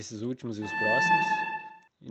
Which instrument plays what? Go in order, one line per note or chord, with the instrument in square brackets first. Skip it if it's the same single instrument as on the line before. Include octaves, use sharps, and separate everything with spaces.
[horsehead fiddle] A5